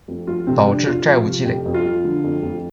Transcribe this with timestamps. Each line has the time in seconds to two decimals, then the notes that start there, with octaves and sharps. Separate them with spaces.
0.08 F2
0.27 F3 F4
0.47 C3 C4
0.66 F2 D4
0.86 F2 F4
1.06 F3
1.16 F4
1.25 C3
1.45 F2 G4
1.65 F2
1.74 F4
1.85 F3
2.05 D3
2.24 F2
2.43 F2